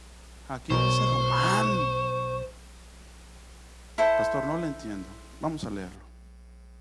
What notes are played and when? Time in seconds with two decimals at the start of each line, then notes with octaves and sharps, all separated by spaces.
0.70 B1 B2 A#4 C5 C#6
3.98 E4 A4 C5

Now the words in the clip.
aquí dice Román. Pastor, no le entiendo. Vamos a leerlo.